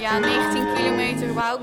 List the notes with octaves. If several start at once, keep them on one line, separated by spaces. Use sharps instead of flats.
G#3
D#4 A#5 A6
G#2
A#2 G#4
G#1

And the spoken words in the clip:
ja, 19 kilometer überhaupt